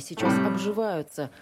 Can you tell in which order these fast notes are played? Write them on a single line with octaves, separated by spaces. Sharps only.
A3 A2 C3 G3